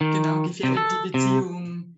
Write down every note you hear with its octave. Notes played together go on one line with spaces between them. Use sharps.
D#3
C3
A4
C3